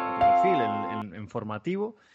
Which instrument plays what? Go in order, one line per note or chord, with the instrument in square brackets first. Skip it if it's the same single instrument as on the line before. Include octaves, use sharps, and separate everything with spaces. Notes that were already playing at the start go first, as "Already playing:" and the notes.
Already playing: [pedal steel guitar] C4 F4 A4 C#5
[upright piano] F5